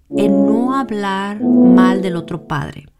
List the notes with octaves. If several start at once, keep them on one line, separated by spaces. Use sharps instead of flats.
C#3 G#3 C#4 F4
A2 F3 B3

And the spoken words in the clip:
el no hablar mal del otro padre.